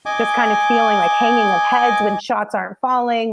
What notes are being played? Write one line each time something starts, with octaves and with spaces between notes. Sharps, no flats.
D#5 G#5 D6